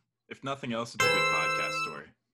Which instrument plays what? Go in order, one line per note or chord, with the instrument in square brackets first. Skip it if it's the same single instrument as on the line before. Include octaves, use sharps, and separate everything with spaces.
[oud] D#3 G#4 B4 [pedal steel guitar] C5 [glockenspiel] C6 E7 [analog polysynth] E6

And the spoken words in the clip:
If nothing else, it's a good podcast story.